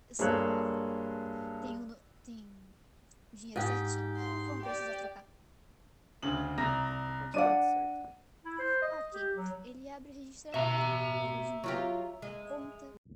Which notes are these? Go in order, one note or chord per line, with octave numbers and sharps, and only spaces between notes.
G2 G#3 A#3 A4 C#5 F#6
G#2 G4
C6
G4 D5
D2 C#3 F#7
C2 A#5 A#6
D4 D5 F#5 D#7
E4
C5
D#5
G4
F#3
B2 E5 A#5
F#3 F4 G4
G#3